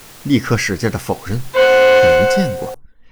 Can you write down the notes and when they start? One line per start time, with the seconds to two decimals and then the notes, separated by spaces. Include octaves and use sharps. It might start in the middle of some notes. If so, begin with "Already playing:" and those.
1.54 C5 F#5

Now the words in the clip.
立刻使劲的否认，没见过。